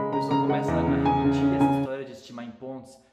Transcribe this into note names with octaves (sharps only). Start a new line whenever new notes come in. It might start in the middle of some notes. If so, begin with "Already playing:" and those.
Already playing: C#3 G#3 B5
C#3 A#5
C#3 A#5
G#3 F#5
E2
C#3
C#3 G#5
C#3
C#4
C#3 G#5